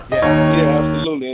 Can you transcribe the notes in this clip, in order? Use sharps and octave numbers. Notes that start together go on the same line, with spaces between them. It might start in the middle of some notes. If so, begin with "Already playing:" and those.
D#5
D#2 D#3 C#5